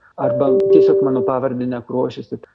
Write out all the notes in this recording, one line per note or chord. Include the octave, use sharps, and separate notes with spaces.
D5
G4
G4
D5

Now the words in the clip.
arba tiesiog mano pavardė nekrošis.